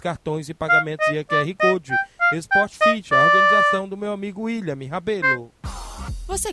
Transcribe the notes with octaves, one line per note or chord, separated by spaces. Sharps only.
F5
D#5
D5
D#5
G5
F5
G5
D#5
D5
C5